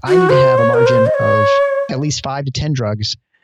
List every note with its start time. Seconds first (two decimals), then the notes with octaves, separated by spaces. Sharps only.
0.08 F#4
0.30 C5
0.58 C#5
0.74 A#4
0.86 C5
1.06 D#5
1.14 C#5